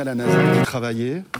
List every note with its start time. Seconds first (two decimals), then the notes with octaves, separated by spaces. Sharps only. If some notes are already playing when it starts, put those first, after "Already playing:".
0.24 C3 D#3 F#3 A#3